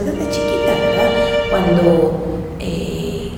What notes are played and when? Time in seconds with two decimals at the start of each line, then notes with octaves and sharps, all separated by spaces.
0.18 A#4 D5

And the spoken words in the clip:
desde chiquita, ¿verdad? Cuando